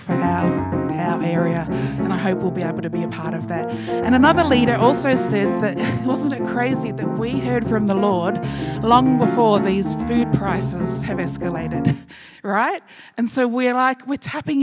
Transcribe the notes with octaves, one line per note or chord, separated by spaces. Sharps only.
C#3 F#3 C4 F#4
F#2
C#3 F#3 C4 D#4
F#2
C#3 F#3 C4 D#4
D#3
F#3 A3 C4
D#3
F#3 A3 C4
C#2
C3 F#3 A3 C#4
C#2
C3 F#3 A3 C#4
C3
F3 A3 D#4 A#4
C3
F3 A3 D#4 A#4
A2
F3 A3
A2
F3 A3
A2
F3 A#3 F4 A#4
A2
F3 A#3 F4 A#4
F2
D#3 A3 C#4
F2
D#3 A3 C#4
C3
F#3 A#3 F4
C3
F#3 A#3 F4
C#3
F3 A3 C4
C#3
F3 A3 C4
A#2
F3 A3 C4
A#2
F3 A3 C4
C3
D#3 F#3 A3 C4
C3
D#3 F#3 A3 C4
C#2
C3 F#3
C#2
C3 F#3
A2
F3 A#3 F4
A2
F3 A#3 F4
C#2
C3 D#3
C#2
C3 D#3
D#3
F#3 A3 C#4 F4
D#3
F#3 A3 C#4 F4
D#2
D#3 A3
D#2
D#3 A3
C#2
C3 F#3 A3
C#2
C3 F#3 A3
C#2
C#3 F3 C4
C#2
C#3 F3 C4
D#2
C#3 F3 A#3 C#4